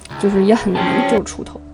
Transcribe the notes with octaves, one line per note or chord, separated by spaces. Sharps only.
C#2
F3 C#4 G#4 C#5 G5 A5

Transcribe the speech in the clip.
就是也很难就出头。